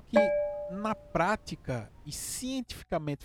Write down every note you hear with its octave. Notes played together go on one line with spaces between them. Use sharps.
D5 G#5